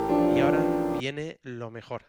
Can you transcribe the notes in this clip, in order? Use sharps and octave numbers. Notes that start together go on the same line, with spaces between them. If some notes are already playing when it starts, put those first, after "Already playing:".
Already playing: A1 A2 G4 A4 A#4
F3 D4 F4
A1